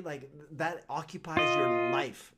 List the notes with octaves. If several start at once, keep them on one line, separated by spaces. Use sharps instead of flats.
F4 D#5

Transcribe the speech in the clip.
like that occupies your life.